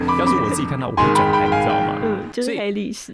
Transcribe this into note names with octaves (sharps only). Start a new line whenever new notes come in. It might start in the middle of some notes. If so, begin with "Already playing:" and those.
Already playing: F1 F2 D3
B5 D6
B5 D6
G#1 G#2 D#3 G#5 C6
G5 B5
G5 B5
G5
F5 G#5
G5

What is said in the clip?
要是我自己看到，我会转台，你知道吗？嗯，就是黑历史。